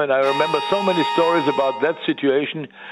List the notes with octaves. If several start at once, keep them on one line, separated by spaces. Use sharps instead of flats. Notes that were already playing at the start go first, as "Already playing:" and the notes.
G#4 A#5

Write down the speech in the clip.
And I remember so many stories about that situation